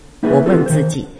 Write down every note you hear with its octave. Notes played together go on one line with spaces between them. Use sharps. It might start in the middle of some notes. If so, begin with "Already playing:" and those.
A#3 D#4 E4 G#4 B4
B3 C4 F4 G4 A4
D#3 C5